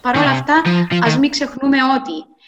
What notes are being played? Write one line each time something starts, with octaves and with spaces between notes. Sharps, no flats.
D#3
C3
F3
F3
D#3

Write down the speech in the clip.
Παρ' όλα αυτά, ας μην ξεχνούμε ότι